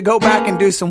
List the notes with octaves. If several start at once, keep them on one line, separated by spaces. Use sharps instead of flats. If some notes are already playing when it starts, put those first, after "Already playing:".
A3 A#3 C#4 G#4 B4 C#5